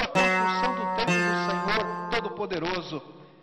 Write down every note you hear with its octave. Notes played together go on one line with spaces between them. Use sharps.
F#3
F3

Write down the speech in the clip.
a construção do templo do Senhor Todo-Poderoso,